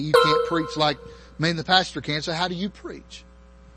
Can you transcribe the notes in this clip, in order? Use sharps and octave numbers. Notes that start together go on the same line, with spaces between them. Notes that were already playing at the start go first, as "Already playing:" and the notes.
A#4 B4 C6 E6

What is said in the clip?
You can't preach like me and the pastor can. So how do you preach?